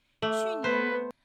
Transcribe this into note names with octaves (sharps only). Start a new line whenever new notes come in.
A3 A4
B3 B4 C5